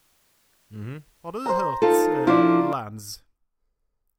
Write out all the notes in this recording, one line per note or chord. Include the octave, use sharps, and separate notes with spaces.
C5 A#5
D#4 F4 A4
F3 D4 E4 F4 D5